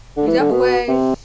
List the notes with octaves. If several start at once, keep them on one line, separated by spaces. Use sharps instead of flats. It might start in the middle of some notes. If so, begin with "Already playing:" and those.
D3
E3
D3
B2
C3